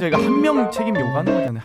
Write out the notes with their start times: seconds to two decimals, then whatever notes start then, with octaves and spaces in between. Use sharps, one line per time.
0.12 F#3 G#3 A#3 C#4 G#4 C6 D7
0.55 A4 D#5 F#5
0.76 C5 E5 A#5
0.95 C3 C#5 A5 A6
1.26 C#4 D#4 C5 E5